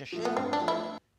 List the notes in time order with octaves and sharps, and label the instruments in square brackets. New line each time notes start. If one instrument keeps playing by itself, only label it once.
[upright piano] F3 A3
[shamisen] B3
[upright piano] G2 [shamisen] C4
[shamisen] D4
[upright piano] F3 A3
[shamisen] E4